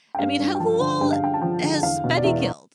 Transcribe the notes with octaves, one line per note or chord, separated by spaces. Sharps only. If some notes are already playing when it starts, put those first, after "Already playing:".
G5
G2 F5
G2
G5
F3 A5
D3
G2 G5
F5
G2 G5
A5
F3 G5
D3
E2 F5
B2
D5
E2 E5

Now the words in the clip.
I mean, who, all has Betty killed?